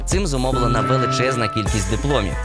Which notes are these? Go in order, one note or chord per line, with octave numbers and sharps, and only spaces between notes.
C3 E6